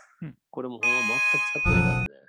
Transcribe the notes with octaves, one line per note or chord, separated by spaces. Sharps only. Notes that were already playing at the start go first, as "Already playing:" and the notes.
D#5 G#5 C6 D#7
F#1 B1 F#2 F3 A4 F#5 D#6